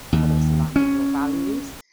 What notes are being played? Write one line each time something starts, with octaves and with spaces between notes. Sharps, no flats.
D#2
C#4